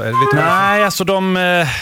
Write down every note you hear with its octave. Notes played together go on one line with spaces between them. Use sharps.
C6
G#4
E5
D6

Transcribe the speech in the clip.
Vet du Nej, alltså de, eh,